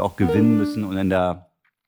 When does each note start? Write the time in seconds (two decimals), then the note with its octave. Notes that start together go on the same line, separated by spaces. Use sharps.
0.21 B3
0.29 A#4
0.36 D4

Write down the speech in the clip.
auch gewinnen müssen und in der,